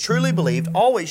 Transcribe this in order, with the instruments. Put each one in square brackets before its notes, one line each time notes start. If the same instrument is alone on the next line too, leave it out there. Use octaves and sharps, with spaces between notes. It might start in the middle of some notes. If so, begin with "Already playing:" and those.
[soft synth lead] E3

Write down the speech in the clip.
truly believed, always